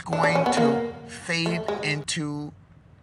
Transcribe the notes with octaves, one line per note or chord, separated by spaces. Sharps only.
D4
D4
C#4
B3
A#3
A3
G#3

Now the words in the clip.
going to fade into